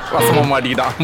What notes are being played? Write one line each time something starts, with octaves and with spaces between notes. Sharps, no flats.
B2 A#4
A4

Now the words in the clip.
வசமா மாட்டிக்கிட்டான்.